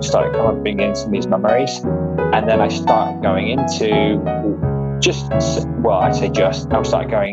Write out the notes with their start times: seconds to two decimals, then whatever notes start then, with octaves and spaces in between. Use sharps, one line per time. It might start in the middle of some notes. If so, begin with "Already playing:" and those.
Already playing: D#2 C#3 G#3 C#4
0.09 C#5
0.21 B4
0.33 A4 C#5
0.43 C#2 C#3 G#3 B3
0.79 C#5 E5
1.13 B2 F#3 B3
1.48 D#5 F#5
1.83 E2 D#3 F#3 C#4
2.18 G#4 B4
2.42 D#5
2.53 F#2 E3 B3 A4 C#5
2.87 F#5 A5
3.22 F#2 E3 B3
3.58 E5 G#5
3.92 E2 D#3 F#3 A3 C#4 E5 G#5
4.26 D#5 F#5
4.62 C#2 C#3 G#3
5.31 D#2 C#3 E3 C#5 E5
6.01 D#2 C#3 G#3 B3 D#5 F#5
6.36 C#5 E5
6.71 C#2 B2 G#3 C#4 A4 C#5